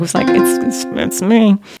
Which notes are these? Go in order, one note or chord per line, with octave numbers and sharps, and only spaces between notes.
C4
F4
F4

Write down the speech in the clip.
Was like it's, it's it's me.